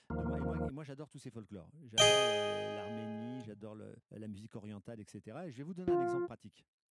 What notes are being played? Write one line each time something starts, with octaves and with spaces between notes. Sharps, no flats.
D#2 D#3 F3 A#3
G#4 D#5 G5
F4